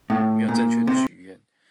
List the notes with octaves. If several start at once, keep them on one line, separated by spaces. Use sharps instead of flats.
A2
A#2
C3